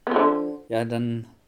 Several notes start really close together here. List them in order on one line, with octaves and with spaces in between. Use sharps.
B3 F3 D3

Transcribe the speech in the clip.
Ja, dann